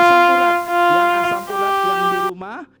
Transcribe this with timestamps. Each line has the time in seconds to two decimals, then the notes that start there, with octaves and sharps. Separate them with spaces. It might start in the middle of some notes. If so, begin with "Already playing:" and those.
Already playing: F4
0.69 F4
1.50 G4